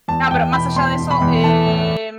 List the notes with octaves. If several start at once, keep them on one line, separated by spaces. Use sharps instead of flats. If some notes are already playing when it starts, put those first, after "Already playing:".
E2 A5
E2 G5
B2 B5
E2 C6
B2
B5
E2
E3 A5
A2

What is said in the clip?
No, pero más allá de eso,